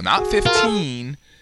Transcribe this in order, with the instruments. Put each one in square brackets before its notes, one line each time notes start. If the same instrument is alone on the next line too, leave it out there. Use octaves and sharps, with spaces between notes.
[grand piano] F#4 G#4
[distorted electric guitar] F4 [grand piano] A#4
[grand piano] A4
G#4